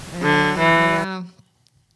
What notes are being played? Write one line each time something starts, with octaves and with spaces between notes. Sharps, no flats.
D3
E3